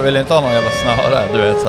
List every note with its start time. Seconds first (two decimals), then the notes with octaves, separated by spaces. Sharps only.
0.45 C#5 D5
1.29 G#4